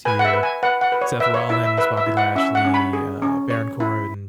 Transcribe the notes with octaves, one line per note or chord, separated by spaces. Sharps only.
B4 G#5
F#5
E5
B4
G#5
B4 F#5
F#5
B4
C#5
B4 E5
C#5
E4 E5
E5
B4 E5
E5
E4
F#5
C#4 E5
F#5
C#4
B5
G#4
C#4
C#5
E4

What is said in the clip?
here, Seth Rollins, Bobby Lashley, uh, Baron Corbin,